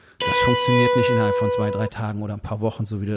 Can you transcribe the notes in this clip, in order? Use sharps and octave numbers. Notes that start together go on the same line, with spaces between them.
B4